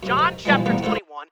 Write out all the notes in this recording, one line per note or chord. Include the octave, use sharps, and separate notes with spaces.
F#2 C3
D#3
G2 B2 E3 F3 G3 G#3
E3 G3 A#3 B3
G#2 D3 E4 F4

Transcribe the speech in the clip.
John chapter 21,